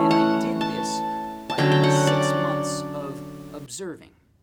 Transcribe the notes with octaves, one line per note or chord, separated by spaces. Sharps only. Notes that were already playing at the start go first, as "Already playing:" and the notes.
Already playing: E3 A3 C#4
F#5
A5
A5
D3 F#3 C#4 G5
G5
F#5
D5